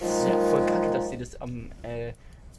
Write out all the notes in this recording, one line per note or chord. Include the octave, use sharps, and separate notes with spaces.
A#2 D#3 F3 F#3 G#3